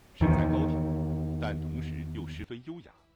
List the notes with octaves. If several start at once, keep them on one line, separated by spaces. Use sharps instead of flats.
E2 D#3